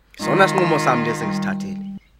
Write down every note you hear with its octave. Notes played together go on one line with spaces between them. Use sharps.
D#3 G#3 F4
G3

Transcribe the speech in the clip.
Sona sinqumo sami lesi ngisithathile